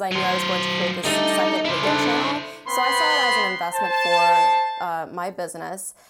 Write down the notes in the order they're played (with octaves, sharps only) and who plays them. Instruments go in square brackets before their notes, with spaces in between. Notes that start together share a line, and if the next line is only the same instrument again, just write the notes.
[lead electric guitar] F#3 C5
[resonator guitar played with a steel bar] G3 A3 D4 [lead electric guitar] D#4
[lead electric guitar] E4 C5
[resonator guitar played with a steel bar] D4 A4
[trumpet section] B3 C4 B5 C6
C5 A5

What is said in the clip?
I knew I was going to create this second legal channel. So I saw it as an investment for uh, my business.